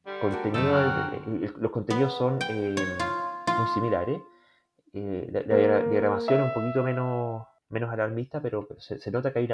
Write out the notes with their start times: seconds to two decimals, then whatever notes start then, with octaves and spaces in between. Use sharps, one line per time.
0.06 D3 G3
0.31 D4 F#4 A#4
0.54 F#2 D3 A3 D#4 A4
0.72 C4 F#4 A#4
1.90 B3
2.41 G5
2.77 C#5
3.00 F4
3.47 F4
5.51 A#3
6.28 E5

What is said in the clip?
contenido, los contenidos son eh, muy similares. Eh, la, diagramación es un poquito menos, menos alarmista, pero se, se nota que hay